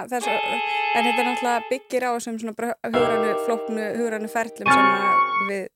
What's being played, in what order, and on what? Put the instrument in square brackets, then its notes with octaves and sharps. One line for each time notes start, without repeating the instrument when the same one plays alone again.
[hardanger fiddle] G#4 A4
[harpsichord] D#3 E4 F5 [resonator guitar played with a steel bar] G4
[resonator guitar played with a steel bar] C#3 F#3 C4 [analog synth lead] C#6 [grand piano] F6 A6 D#7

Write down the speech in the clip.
er svo, en þetta er náttúrulega byggir á þessum svona hugrannu, flóknu, hugrannu ferlum sem við